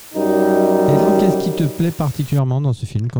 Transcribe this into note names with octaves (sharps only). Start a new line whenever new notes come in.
F#2 G3 D#4